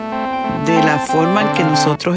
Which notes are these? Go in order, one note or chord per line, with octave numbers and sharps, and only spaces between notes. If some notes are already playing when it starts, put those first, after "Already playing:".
Already playing: A3
C4
G5
A3
A5
C4 G5
A5
C4 G5
D5
D3 D5
F5
D3 G5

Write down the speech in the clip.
de la forma en que nosotros